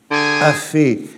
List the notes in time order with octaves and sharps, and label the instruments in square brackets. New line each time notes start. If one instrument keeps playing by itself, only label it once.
[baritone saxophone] D3 [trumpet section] G4 G#4 G#5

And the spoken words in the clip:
a fait,